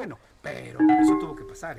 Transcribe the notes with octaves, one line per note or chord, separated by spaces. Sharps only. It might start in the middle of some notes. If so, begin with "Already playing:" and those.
D#4
F#5
D#4
G4